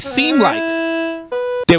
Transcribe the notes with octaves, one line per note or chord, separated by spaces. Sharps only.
C#4
B3
C#4
E4
B4